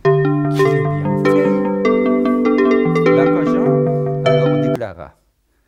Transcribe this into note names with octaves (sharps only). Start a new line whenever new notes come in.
D3 G4
D4
D3
G4
D3 A4
D3
G3
D4 G4 B4
G3
G3
B3 A4
B3
B3
D4 A4
G4
B3
A4
E3
A4
D4 G4 B4
D4
B3
D3
D3
D3
D3 B4 E5
D4